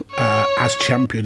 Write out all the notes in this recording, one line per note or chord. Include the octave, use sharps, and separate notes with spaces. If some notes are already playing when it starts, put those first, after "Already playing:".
C#5